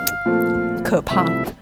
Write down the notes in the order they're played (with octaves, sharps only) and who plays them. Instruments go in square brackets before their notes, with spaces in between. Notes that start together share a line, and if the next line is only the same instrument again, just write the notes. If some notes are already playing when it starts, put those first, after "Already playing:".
Already playing: [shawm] F5
[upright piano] A#2 F3 A3 C4
[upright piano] C2 C3 F3 A3 E4 [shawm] E5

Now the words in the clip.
可怕、